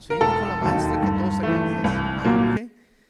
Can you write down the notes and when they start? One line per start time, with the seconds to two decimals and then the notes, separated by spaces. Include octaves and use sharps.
0.10 A#4
0.21 E1 A4
0.62 D#2 D#3 F#3
1.02 G2
1.43 E3 A3
1.84 C2
2.24 A#2 F#3 A#3